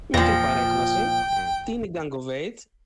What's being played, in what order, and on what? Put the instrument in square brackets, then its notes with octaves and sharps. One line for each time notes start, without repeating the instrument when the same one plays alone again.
[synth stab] E2 A#6 [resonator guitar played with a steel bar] A#2 F3 [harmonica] G5